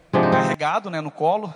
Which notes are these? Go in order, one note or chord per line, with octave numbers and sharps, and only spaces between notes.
C3 F3 G#3 D4
D#4
C4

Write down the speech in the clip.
carregado, né, no colo,